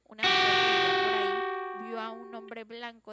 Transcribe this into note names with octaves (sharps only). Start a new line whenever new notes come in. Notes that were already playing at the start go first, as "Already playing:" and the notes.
F#4 G4